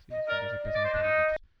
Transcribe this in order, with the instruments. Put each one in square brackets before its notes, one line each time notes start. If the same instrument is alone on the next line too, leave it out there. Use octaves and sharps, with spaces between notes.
[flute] D#5
D#5
[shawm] A#4 [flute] D5
[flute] D#5
[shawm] D5
C5
D4
D#4